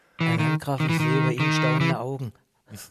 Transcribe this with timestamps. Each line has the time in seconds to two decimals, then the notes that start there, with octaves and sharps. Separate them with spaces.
0.21 E3
0.39 D#3
0.80 D#3
0.89 E3
1.00 D#3
1.40 D#3
1.81 E3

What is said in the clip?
Herr Landgraf, ich sehe bei Ihnen staunende Augen.